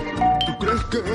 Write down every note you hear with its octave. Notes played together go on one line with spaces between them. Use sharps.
F#5
G7
E6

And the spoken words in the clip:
¿Tú crees que